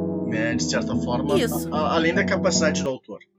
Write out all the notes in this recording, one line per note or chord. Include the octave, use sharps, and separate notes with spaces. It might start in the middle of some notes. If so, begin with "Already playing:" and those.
Already playing: F#2 E3 G#3 D#4
D#4
D#3
E2
A3
E2
D#3
E2
E3
F#2
B3
F#2
E3
F#2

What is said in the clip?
né? De certa forma, Isso. a- a- além da capacidade do autor.